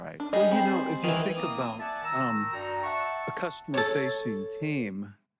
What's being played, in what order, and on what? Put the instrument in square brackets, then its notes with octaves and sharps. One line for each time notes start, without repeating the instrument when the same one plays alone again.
[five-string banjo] D4
[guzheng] G3 G#3 G#4 [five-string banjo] D#5
[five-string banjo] C4 [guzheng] C5 B5
[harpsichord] D#3 E3
[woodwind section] A#3 C4 E4 D6 D#6
D5 E5 F#5 G#5 A5
D#3 A#5 E6
G2 F#4 D5 G5 A#5
E5 F#5 A5 C#6
[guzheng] A4 C#5